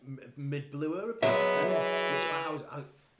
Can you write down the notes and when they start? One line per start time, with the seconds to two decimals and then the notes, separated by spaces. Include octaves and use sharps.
1.22 F#3 G#3 B3 E5
1.66 E3